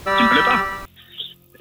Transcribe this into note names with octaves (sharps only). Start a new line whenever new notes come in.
G3 G4 D5 E6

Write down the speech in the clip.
qui me plaît pas.